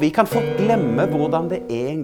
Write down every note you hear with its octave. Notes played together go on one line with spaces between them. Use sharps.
D3 B3 A#4 B4